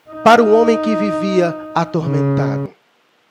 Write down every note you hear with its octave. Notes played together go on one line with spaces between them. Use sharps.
D#4
C#3